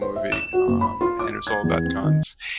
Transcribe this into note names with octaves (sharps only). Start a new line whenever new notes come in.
C5
E5
E7
F#4
F#1
B5
F4
D6
G#6
E2
C4
D#3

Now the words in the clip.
movie. Um, and it was all about guns.